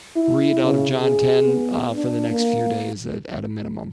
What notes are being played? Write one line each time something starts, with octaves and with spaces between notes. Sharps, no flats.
E4
C#3
G#4
B3
D4
A#3